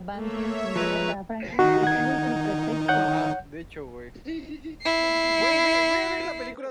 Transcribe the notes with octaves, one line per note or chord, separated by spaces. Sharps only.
A3 A#3 C#5 E5
F3 G#3 B4 A#5
D#3 D#4 F#4
F#5 G#6
C#5 F#5 G6
E4 C7